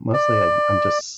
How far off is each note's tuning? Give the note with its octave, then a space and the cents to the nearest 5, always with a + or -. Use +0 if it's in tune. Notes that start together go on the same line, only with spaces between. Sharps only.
D5 +20